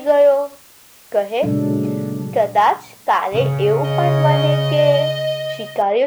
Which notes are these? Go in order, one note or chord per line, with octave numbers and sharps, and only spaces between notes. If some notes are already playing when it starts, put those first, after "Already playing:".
A#2 C#3 F#3 G#3 D4 A4
C#3
D#5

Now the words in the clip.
ગયો? કહે કદાચ કાલે એવું પણ બને કે શિકારીઓ